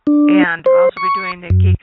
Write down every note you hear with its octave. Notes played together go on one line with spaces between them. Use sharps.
D4
C5
C#6
F#2